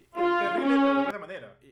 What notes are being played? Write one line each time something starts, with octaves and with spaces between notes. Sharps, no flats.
F4
C#4